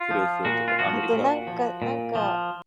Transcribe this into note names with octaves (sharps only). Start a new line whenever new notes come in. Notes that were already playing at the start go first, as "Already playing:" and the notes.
Already playing: F4
F3
A#2 F#4
F4
F3 F#4
A#2
F3
A#2
F3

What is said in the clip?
プルーフとかアメリカ。あとなんか、なんか、